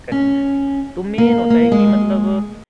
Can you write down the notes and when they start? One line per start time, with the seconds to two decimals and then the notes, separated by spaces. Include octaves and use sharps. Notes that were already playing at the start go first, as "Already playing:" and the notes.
0.12 C#4
1.18 A#3
1.50 A#3
1.72 G#3